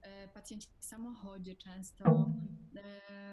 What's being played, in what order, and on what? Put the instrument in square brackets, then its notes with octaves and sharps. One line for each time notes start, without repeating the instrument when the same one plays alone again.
[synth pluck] D#3 E3 A3 A#3